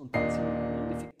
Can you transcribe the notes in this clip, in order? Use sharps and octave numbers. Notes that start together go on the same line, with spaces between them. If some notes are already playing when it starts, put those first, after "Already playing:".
D#1 A#2 D4 D#5 C7